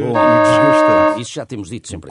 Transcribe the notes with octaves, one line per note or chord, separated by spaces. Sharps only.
D#4 C#5